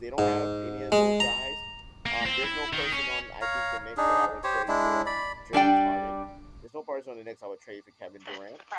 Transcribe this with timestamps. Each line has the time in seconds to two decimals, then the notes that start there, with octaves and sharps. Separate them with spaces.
0.18 G#2
0.92 G#3
1.20 A#5
2.06 A#3
2.25 C4
2.43 E4
2.73 D#3
2.92 C#4
3.41 C#5 F5 A#5
3.97 D4 D#4 G#4
4.44 G4 C5 C#5
4.68 G#3 D4 E4
5.06 D5 B5
5.53 G3 D4 D5 G5